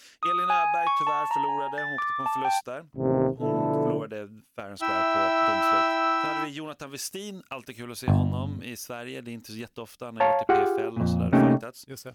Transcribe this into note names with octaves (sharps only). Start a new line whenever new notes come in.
D#6
G#5
C#6
A5
A#5
G#5
A6
D6
A5
G5
A1 D#2 C3
B2 D3 F3 E4 A4
E4 E5 G5 E6
G1
C#5 F5 A5 A#5
F4 G4 G#4 F#5
F2 A#2
C3 A3 A#3 C#4 D#4 G4